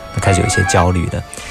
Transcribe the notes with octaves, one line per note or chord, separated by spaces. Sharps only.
F5
F#5
G#6
G5